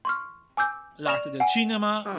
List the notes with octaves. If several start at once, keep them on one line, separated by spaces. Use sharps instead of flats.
C6 C#6 F6
G#5 D6 E6 G6
D5 C#6 F6 A#6 E7 F7
F#5 G#5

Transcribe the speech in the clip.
l'arte del cinema, ah.